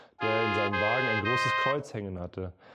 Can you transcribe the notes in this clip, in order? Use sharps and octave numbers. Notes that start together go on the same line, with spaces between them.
F4 G#4
G#4 C5
C5 D#5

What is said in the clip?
der in seinem Wagen ein großes Kreuz hängen hatte.